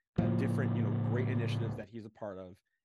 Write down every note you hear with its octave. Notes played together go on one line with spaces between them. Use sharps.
C#2 A2 F3 A#3